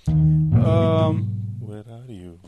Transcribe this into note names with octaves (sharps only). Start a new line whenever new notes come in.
D#2 D#3
G#2 B2 F#3 A#3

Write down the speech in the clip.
Uh, Where are you?